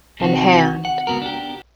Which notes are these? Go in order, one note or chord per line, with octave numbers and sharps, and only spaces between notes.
C3 D#3 F#4
F#5
C#2 G2 B3 F#4 A#4
D4 G4